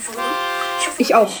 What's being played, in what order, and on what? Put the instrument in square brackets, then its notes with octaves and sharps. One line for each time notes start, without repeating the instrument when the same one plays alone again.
[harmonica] F4 G4 C5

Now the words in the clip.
Folge. Ich hoffe, Ich auch.